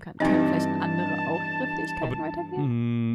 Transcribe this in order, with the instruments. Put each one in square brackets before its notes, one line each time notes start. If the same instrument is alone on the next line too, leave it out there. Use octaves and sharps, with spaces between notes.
[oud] E2 G2 [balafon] C4 D#4 [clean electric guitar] D4 G4 D#5 [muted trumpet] A5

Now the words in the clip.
kann. Können vielleicht andere auch ihre Fähigkeiten Aber, weitergeben?